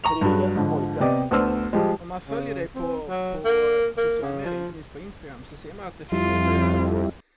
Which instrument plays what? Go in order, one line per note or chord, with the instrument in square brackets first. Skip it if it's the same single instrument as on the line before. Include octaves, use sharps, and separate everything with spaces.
[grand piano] A#5 C#6 F7
G2 F#3
G#2 D3 F3
C3 B3 G4 D5 D#5
D2 B3 D4 C5 E6 F6
F3 G3 G#3
[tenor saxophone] C#3
C4
F#3
A#3
A#3
C#3
F3
[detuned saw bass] F2 [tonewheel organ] G3 E4 [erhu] F4